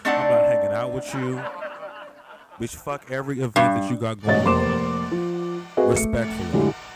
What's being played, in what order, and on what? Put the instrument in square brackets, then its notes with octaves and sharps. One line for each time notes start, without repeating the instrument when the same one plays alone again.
[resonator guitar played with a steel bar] A3 C4 D4 D#4 D5 F#5
G2
[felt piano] E1 A1 C#5 D#5 A6
F1 A#3 C5 C6 D6 E7
F3
C4 F#4 G#4 B4 D#5
A3 C#7
A2 D3 F#3 G#3 E4 G4